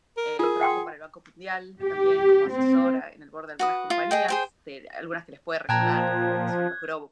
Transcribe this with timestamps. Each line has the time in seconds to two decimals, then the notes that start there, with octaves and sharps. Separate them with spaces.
0.17 A#4
0.39 F4 G#4 A#4
0.61 F#5 G5 C6
1.82 G4
2.51 C4
3.59 F#4 B4 D#6
3.90 F4
4.11 G#4 D#5 G5
4.28 G#4 C5 G5
5.69 A#2 F3 G5 A5 A#5 F#6 G#6